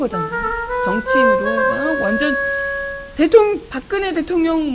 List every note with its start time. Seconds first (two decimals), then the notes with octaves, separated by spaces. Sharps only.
0.12 A4
0.32 A#4
0.44 A4
0.50 A#4
0.69 B4
1.07 C5
1.45 C#5
1.58 C5
1.70 C#5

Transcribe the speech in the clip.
거잖아요. 정치인으로 막 완전 대통령 박근혜 대통령